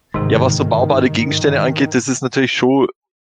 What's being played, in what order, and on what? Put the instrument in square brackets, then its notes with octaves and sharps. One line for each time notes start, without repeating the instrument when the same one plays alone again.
[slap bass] G1 G#3 [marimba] G#2 C3 [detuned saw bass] D#3